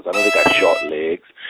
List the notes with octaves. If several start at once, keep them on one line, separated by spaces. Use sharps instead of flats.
E5 E6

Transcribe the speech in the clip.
Because I know they got short legs.